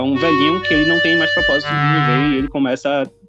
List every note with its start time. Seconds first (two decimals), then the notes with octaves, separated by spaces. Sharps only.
0.15 F#4
0.62 D5
1.63 D3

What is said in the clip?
Um velhinho que ele não tem mais propósito de viver e ele começa a